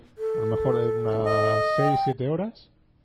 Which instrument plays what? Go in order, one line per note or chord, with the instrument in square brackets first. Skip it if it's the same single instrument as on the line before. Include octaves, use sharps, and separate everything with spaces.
[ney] A4
[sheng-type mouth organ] D#5
[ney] G5